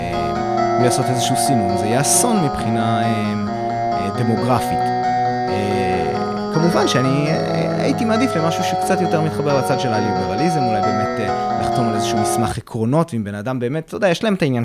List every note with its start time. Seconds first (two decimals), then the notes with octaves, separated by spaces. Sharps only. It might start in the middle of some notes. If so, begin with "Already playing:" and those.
Already playing: A#2
0.13 G#3 G#5
0.35 A#2 F#5
0.57 A#2 E5
0.80 F#3
1.02 A#2 F#5
1.24 A#2
1.46 A#2
1.69 F#3
1.92 A#2
2.13 F#3
2.35 G#3 G#5
2.59 A#2
2.80 A#2
3.03 G#3
3.25 G#3
3.47 A#2
3.70 A#2
3.92 G#3
4.15 B2
4.37 F#3
4.58 B2
4.81 B2
5.03 B2 F#5
5.25 B2
5.48 F#3
5.71 B2
5.93 G#2
6.15 G#3
6.37 G#3
6.54 A#4
6.59 G#2 B4
6.72 C#5
6.82 G#3 D#5
7.04 E3
7.26 G#2 C#5
7.49 E3
7.70 G#2
7.93 G#2
8.15 G#2 E5
8.39 F#3
8.60 F#3 G#5
8.83 G#2
9.05 G#2 G#5
9.27 G#2
9.50 F#3 A#4
9.72 F#3
9.94 B2 A#4
10.16 F#3
10.38 F#3 C#5
10.61 F#3
10.83 B2 E5
11.06 B2
11.27 G#3 F#5
11.50 A#2
11.72 G#3 G#5
11.95 A#2
12.17 G#3 F#5